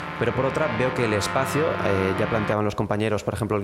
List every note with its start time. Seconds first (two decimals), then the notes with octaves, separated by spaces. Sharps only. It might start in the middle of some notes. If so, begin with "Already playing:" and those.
Already playing: D#2 D3 F3
0.62 A#3
0.92 G2 F3
1.22 C4
1.51 D4
1.81 D#4
2.11 D2 D3 F3 D#4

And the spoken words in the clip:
pero por otra veo que el espacio, eh, ya planteaban los compañeros, por ejemplo, el